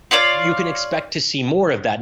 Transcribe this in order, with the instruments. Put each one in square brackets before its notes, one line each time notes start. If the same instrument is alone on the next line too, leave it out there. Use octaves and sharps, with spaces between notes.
[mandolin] F4 C#5 D5 F5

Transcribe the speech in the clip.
you can expect to see more of that.